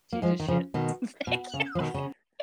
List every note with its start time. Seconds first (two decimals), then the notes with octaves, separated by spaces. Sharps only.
0.13 A#3
0.22 F3 G#3
0.40 D#3
0.48 C#3 F3
0.74 B2 D#3
1.27 B2
1.54 C#3
1.75 F3
1.80 B2 D#3
1.94 C#3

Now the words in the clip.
Teja's shit. Thank you.